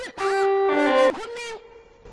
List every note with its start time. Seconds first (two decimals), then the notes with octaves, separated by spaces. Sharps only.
0.20 G4
0.70 D4
0.87 C4